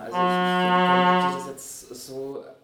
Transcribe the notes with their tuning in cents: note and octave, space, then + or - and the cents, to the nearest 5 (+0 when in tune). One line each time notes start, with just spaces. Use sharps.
F#3 -40